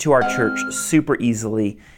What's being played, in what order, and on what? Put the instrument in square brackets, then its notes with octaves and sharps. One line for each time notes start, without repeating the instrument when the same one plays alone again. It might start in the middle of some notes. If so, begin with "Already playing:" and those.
[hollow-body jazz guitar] G#3 D#5 [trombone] C4 [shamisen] F#5 [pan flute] F6